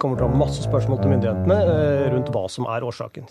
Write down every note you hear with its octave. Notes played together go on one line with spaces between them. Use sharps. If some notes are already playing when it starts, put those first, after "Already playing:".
C#2
A1
G2
F#2
A#2
D3